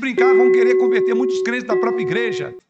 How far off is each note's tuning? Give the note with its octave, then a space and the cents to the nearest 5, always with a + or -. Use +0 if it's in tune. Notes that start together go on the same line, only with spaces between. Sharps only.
F#4 +25
F#4 -5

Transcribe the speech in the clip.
brincar, vão querer converter muitos crentes da própria igreja